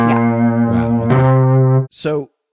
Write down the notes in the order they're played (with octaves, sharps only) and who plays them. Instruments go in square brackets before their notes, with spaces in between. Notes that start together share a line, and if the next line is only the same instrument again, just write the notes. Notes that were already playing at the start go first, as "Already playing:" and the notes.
Already playing: [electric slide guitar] A#2
C3